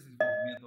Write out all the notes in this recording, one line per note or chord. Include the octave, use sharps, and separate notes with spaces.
D#5